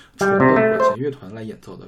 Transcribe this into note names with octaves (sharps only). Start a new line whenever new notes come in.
G3
C3
A3
C5